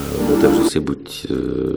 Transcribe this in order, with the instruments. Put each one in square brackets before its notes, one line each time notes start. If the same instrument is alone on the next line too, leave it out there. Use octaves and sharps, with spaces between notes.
[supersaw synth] G3 A#3 D4
[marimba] E4
F4
E4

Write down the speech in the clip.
otevřu si buď,